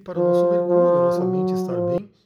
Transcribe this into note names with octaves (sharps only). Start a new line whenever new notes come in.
F3
F3
F#3
F3